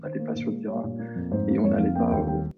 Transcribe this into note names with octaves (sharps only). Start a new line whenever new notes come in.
D#3 C5
A#3
A#2
G#3
G3 C#5
A#2
A#3
F2
G#2 C5
A#3
F2 C#5
F2 F5
A#3 G5
D#2 G5
G3 G5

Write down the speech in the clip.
n'allait pas sur le terrain et on n'allait pas euh,